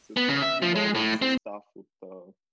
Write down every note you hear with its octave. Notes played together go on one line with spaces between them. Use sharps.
B3
C#3
E5
F3
G#3
A2
C4